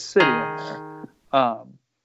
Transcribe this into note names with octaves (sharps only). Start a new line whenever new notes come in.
D#3 G#4 D#5 A#5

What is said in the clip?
City in there, um,